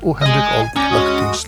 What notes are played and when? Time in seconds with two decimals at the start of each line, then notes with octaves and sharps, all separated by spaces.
0.22 D#5 G#5
0.61 G#5
0.76 C#4 D5 A#5 G6
0.91 G#3 F#4 D#6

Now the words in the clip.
og Henrik Old Løktings